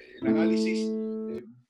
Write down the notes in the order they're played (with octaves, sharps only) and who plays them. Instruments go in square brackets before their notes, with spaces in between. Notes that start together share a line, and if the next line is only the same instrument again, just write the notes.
[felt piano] A3 E4